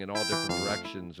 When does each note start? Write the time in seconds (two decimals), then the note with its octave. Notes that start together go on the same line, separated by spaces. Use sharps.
0.15 E4 G5
0.32 E3
0.49 F2 F5
0.68 A3
0.85 E4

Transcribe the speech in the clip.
in all different directions,